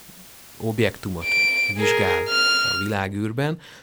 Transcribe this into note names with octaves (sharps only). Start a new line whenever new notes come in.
D7
G#4 A#4
F6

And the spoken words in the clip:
objektumot vizsgál a világűrben,